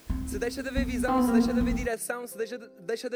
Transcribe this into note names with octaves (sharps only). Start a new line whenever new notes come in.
C4
B3
C4
B3
A#3
A3
B3
A3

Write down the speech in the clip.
Se deixa de haver visão, se deixa de haver direção, se deixa de, deixa de